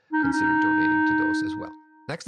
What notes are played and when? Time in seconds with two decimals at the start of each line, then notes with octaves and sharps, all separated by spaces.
0.13 D#4
0.23 C#4
0.32 D#4